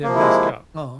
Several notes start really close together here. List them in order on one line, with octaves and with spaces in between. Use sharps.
A#3 F3 C3 E4 G#3